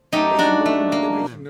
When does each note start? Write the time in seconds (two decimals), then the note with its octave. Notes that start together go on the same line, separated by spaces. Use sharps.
0.13 F#2 F#3 A3 D#4 G4
0.39 D4 F#4
0.66 A3
0.92 A#3